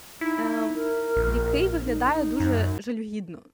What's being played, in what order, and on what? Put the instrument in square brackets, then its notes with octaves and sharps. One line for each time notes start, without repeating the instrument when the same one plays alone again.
[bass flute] D#4 [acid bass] E4
[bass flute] A#4
[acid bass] A#1
[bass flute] D#4
[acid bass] F#2